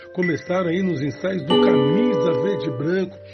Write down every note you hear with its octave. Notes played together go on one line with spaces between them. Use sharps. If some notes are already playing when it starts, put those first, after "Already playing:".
B6
B3 D4 G#4 B4 F#7